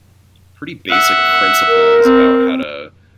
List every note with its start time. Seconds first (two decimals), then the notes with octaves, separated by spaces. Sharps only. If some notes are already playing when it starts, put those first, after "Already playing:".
0.90 E5 F#5
1.67 A#4
2.01 C4